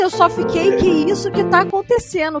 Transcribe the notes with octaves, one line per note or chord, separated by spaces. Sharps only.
A#2 A4
F#3 A3 C4 A#4
C3 G4
D#3 G3 A#3
A#2
F3 A3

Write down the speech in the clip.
Eu só fiquei, que isso que tá acontecendo?